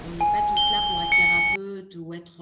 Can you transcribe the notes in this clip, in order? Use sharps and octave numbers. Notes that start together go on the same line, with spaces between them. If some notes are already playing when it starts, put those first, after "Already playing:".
G#5
G7
C#7